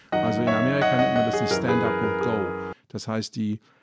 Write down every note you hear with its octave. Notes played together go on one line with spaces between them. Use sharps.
F#2 D#3 F#3 D#5 F#5
C#5 E5
D#5 F#5
D#5 F#5
D#5 F#5
G#4
F#2 E3 A#4
G#4 B4
A#4
A#4
G#4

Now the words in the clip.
Also in Amerika nennt man das das Stand-up and Go. Das heißt, die